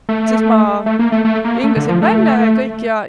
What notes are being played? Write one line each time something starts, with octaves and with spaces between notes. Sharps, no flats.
A3
A3
A#3
A3
A3
A#3
A3
D3
F3
A3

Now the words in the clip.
siis ma hingasin välja kõik ja,